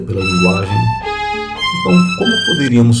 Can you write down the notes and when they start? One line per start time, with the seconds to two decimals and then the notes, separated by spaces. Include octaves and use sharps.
0.20 E6
0.68 A5
1.03 G#4
1.58 C6
1.90 E6
2.24 G6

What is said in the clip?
pela linguagem, Então, como poderíamos